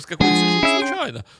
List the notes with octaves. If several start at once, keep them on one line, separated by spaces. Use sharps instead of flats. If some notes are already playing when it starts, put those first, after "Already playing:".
F3 G#3 D4 G#4 F#5
C#4 E4 E5
G5 C6